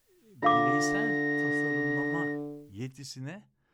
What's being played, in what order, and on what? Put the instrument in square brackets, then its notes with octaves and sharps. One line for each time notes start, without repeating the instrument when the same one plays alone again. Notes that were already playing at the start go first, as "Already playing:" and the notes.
[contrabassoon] D3 [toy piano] F4 F5 D6 [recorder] A#6